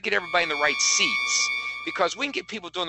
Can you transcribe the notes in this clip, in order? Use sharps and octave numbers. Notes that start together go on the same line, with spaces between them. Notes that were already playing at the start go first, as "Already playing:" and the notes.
C#6 D6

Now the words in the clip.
get everybody in the right seats because we can get people doing